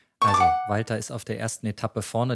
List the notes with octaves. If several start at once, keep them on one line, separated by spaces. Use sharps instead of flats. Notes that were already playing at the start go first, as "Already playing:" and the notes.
C#6
A5
D6
F#5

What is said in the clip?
Also, Walter ist auf der ersten Etappe vorne.